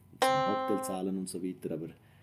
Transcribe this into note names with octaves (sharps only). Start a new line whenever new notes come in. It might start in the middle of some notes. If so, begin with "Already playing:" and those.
C4